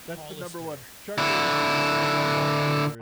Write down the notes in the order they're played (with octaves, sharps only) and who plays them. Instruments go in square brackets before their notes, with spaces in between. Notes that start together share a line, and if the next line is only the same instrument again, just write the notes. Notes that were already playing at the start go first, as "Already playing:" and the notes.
[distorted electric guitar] D3 E4